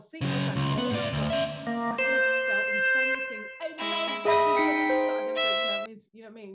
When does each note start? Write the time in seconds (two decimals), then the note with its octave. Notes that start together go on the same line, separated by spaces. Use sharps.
0.21 C#3 F#3
0.56 C#2
0.78 B3
0.91 G#2 D5
1.13 D2
1.30 C#4 E5
1.67 A#3
1.99 C5
3.78 G#3 E4
4.25 G#4 D#5 E5 B5 D#6
4.57 D#4 G5 B6 C#7
4.90 C5
5.36 E5